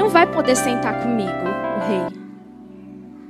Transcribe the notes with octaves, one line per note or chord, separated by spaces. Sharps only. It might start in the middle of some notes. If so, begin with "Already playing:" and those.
Already playing: C2 C3 G3 C4 D4 E4 G4
D5
E5
D5
G5
F5
E5
C5
E4
D4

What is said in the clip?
não vai poder sentar comigo, o rei.